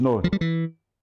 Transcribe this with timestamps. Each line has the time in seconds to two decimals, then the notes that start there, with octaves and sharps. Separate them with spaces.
0.24 F3
0.33 G3
0.41 E3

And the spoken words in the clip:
known.